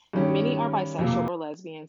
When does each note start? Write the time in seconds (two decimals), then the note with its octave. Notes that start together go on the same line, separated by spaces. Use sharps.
0.13 G2 D#3 G3 C#4 G4
0.99 F2 C3 F3 A#3